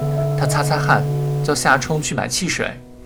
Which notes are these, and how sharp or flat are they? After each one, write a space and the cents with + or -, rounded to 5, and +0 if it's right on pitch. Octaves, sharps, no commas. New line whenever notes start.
D3 -35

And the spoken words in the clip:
他擦擦汗，叫夏冲去买汽水。